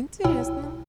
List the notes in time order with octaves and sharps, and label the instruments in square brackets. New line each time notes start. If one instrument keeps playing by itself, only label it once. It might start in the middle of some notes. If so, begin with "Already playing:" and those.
[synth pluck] C2 B2 E4 C#5 G5 E6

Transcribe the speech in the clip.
интересно.